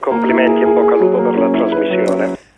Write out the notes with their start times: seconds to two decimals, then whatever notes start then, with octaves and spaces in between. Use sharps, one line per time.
0.11 A#3
0.29 E4
0.46 G#4
0.65 G#4
0.82 G#4
1.00 F#3
1.18 A#3
1.37 C#4
1.54 E4
1.72 B4
1.90 F#3
2.08 C#4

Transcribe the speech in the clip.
complimenti e in bocca al lupo per la trasmissione.